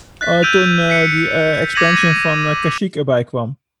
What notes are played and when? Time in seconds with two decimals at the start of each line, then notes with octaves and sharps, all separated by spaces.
0.21 F#6 A6 B6
0.42 E6 G6 D7 D#7 F7
0.90 B6 C#7
1.75 D6 G#6 A#6 C#7 D#7 F#7
1.94 A#6 D#7